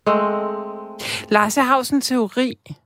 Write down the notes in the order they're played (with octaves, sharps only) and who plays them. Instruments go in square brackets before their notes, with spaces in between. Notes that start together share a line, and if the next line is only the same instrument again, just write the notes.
[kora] G#3 A3 C4